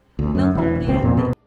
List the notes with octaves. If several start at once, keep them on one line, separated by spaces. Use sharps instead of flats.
D2
F#2
E1 E3
D#1 C#2 C4
F2 A#2
B2